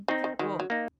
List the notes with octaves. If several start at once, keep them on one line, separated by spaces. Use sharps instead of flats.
D#3 C4 D#4
D#3
D#3 F#3
F#3
A#3 D#4